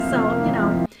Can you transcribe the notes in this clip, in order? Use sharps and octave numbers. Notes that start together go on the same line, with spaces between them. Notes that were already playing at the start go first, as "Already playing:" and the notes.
Already playing: F2 F3 A#3 E5 F5
C3
A#3
F2
F3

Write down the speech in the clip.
So, you know,